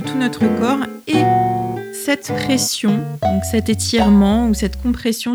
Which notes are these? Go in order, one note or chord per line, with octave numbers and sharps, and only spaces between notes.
D3 C4
F#2 F3 G#3 A3 B3 C4
C4 G#4
D2 A#2 F#3 B3 F#4 F#5
G4
G#2 D3 G#3 B4
D3 A#3
F2 E5 F#5
F#2
C2 C#5 F#5 A#5
C2